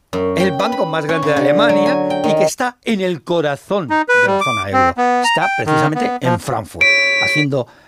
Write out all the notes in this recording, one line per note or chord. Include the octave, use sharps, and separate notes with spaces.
F#2
G5
B4
B5
C#4
C#3
D3
F#3
G#5
G5
D#3
D#4
B4
G3
D6
C4
B3
A#5
G5
D#3
B3
F3
C#5 B6 D7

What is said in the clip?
el banco más grande de Alemania y que está en el corazón de la zona euro. Está precisamente en Frankfurt, haciendo